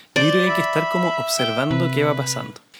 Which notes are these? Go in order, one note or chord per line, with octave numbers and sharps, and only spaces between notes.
C5 D5
E5 B5
G5
C3 B4